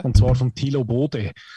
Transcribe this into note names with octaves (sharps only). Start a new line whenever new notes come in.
G#2
B2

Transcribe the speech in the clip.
Und zwar von Thilo Bode,